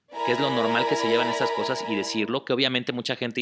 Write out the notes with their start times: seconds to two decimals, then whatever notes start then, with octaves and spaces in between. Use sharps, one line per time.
0.15 E4 A#4 D5 G#5 A#5 B5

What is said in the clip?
que es lo normal que se llevan estas cosas, y decirlo, que obviamente mucha gente